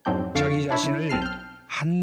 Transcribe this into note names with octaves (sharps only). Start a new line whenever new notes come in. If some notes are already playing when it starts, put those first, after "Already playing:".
F2 G#2 F#3 C4 D4 G6
F2 D3 F5 C#6 A6 D7
D4 E4 C#5
B1 C4 A5 F6 C7
F6 G6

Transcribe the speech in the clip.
자기 자신을 한